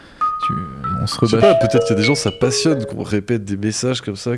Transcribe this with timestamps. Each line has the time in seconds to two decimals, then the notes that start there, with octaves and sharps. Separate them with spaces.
0.21 D#6
0.43 D#6
0.84 E6
1.12 D6
1.42 E5
1.61 C#5
1.75 A#4
2.04 C#7
2.28 F#7
2.43 G#4
2.71 C#5